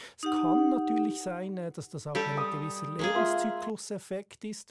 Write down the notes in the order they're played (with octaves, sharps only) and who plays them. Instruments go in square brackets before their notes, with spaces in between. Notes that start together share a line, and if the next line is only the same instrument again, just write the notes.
[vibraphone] D#4 G4 F#5
[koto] G3 G4 A4
[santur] D#6
[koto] G#3 A#3 G#4
[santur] F4 E5 C6